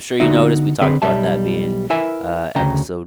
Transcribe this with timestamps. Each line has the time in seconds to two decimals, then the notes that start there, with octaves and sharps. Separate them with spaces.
0.20 D3 B3 D#4 F#4 E5
0.81 D3 C4 G#4 B4
1.02 B1 G3 E5 A5
1.90 E4 A#4 B4 E5 G#5
2.56 D2 C#3 G5 A#5